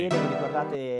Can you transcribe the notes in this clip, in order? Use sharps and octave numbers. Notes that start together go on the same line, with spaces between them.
D#3 G3 B3 E5